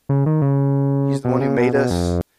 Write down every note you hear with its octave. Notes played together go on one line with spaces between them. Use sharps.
C#3
D#3
C#3
B2
C#3
B2
B2
F2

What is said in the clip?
He's the one who made us,